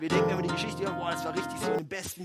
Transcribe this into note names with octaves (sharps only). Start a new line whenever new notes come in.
F2 C3 D#3 D4 E4
D#4 F4
D#4 F4
D#4 F4
D#4 F4
F#3 A3 F#4 G#4